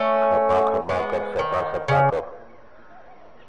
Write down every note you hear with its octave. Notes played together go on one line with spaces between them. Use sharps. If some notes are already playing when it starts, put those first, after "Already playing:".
Already playing: A3 C#4
G#3 B3
D#3
C#3